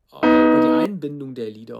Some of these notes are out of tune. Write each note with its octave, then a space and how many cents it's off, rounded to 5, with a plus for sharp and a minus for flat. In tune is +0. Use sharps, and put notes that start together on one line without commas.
B3 +0 D#4 +20